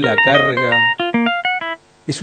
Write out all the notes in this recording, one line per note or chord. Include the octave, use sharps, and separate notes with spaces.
A#4
A#5
D#5
C5
A#5
F4
A#3
F5
F#5
E4